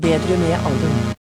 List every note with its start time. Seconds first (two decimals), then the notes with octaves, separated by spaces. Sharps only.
0.04 F2 A#2 G#3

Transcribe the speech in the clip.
bedre med alderen.